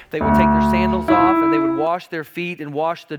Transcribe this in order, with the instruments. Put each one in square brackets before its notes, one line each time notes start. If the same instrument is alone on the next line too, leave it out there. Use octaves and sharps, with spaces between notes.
[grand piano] D2
E4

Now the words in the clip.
They would take their sandals off, and they would wash their feet and wash the